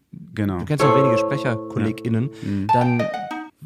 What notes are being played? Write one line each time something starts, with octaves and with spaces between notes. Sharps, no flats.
A2 A3 C5 C#5
A5
G5
D#5
F#5
D#4